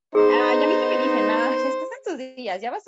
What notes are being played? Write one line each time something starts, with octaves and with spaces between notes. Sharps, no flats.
B3 D#4 G#4 C5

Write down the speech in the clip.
Ah, y a mí se me dicen, ah, ya estás en tus días, ya vas